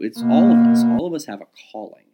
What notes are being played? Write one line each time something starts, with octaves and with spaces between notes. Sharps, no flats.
B2 A#3